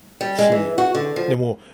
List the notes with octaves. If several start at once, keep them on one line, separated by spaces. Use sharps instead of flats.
G3
G#3
E3
F#4
D3
F3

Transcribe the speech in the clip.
し、でも、